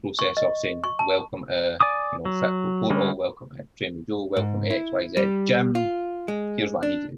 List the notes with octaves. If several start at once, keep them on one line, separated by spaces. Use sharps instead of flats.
C#6
D#5
C#6
A5
D5 G#5 D6 D#6
F#3
D3 G3 G#3 C#4
G#2
E4
G3
F4
G#3
D4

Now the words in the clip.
process of saying, welcome to, you know, FitPro Portal, welcome to Train Joe, welcome to XYZ Gym, here's what I need you